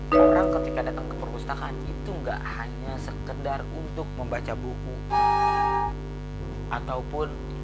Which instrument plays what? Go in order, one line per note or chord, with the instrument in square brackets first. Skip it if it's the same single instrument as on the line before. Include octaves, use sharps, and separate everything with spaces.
[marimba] D#4 B4 C#5 E5
[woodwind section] G4 A#5 [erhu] G#5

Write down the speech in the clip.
orang ketika datang ke perpustakaan itu nggak hanya sekedar untuk membaca buku ataupun